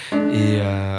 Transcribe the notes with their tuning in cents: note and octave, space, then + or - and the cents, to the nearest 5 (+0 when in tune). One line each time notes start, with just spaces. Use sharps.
G#3 +45 D4 +0